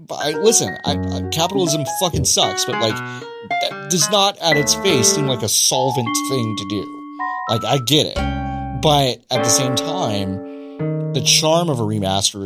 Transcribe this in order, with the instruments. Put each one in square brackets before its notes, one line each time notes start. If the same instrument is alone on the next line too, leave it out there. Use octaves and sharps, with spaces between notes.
[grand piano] G6
A#4
F#4
A#6
F#2
F#4
A#5
C#3
E5
G#5
F1
[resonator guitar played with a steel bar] F#4
G#3
B2
A#4
F5
G3
G#3
[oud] D#2 [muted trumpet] A3 [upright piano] B6
[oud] E2 A4 [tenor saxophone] G3
[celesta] F#5 G#5 A5
D4 C#6 C7 G7
F#5 B5 C6 A#6
E6
[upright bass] C2 G#3 [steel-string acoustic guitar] C#4 G5
[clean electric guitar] C#4 A4 D5 [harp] C5 G5
[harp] D#3